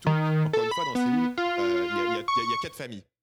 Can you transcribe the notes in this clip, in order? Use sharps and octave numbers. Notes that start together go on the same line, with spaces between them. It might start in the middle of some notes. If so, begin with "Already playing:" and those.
D#3
A4
B5
B3
F4
C#6